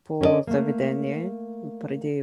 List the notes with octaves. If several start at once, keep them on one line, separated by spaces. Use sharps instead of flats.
C#4 A#4 B4 D5 D#5
A3 A#3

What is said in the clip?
по заведение преди